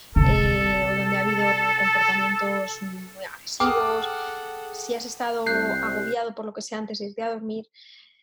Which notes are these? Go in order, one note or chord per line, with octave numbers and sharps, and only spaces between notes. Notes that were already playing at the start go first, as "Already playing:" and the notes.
C3 A4
G#4 A4 F#5 G5 D6 D#6 F6
C2 F#6 G6 C7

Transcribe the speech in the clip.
eh, o donde ha habido comportamientos muy agresivos, si has estado agobiado por lo que sea antes de irte a dormir,